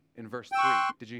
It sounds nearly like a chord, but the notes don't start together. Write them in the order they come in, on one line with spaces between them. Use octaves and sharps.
G5 E6 C#6 F#6 C6